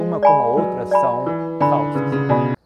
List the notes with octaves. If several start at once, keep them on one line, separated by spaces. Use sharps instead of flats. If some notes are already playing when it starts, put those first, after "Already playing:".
Already playing: G#3
D5 G#5 B5
F#3 B4
D5 G#5 B5
E3 B4
D3 D5 G#5 B5
C#3 B4
C#3
B2 D5 G#5 B5